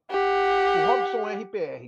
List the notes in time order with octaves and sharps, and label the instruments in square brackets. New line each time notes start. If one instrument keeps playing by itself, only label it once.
[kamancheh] G4 F#5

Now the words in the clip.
O Robson RPR.